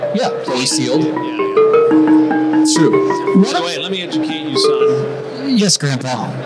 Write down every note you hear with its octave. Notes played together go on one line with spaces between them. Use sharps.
D5
A#4
F4
D#4
D#4
F4
G4
A4
A#4
D#4
D#4
D4
D#4
F4
G4
F4
G4
D#4
D4
G4
A4
A4